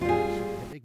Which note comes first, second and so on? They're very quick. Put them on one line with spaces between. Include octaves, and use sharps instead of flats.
F4 G3 G#4